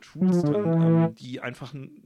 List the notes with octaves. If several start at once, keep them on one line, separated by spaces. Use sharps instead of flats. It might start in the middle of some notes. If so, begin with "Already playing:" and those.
F#3
F3
D3
G#3
E3